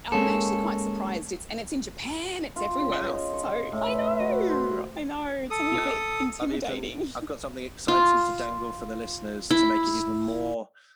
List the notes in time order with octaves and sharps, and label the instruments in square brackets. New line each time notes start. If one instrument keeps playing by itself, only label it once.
[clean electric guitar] G#3 A#3 C#4 A4
[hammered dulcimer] F4
C#3
D#5
C#6
A2
B4
F#4
C5
[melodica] A4 D#6
[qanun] F4
E4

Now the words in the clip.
I'm actually quite surprised. It's and it's in Japan. It's everywhere. Wow. So I know, I know. It's a little now, bit intimidating. I've, even, I've got something exciting to dangle for the listeners to make it even more